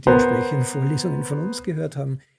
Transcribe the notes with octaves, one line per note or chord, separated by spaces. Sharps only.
B3 A#4 C5